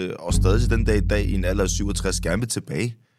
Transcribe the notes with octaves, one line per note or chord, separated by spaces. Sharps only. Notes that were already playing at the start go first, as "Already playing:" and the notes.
G1 F2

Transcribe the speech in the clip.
Øh, og stadig til den dag i dag, i en alder af 67, gerne vil tilbage.